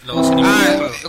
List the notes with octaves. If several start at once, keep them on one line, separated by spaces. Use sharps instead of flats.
E3 C4
G3 D4